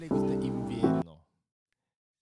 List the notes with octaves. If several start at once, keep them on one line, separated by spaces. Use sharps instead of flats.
C2 C3 G3 D4 A4
A2 E3 A3 C4 F#4